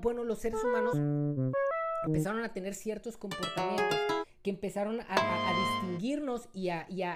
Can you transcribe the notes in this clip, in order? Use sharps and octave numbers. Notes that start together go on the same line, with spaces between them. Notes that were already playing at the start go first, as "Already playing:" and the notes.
A4
B4
D3
C3
C#5
E5
D#3
D5
E5
F#3
G#4
F5
E4
G#2 A#3 E4 C5 C6